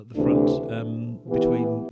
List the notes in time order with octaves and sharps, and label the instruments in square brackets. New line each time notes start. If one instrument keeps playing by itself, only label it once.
[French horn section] D2 C3 E3 A3 D4
E3 B3 E4 G4 B4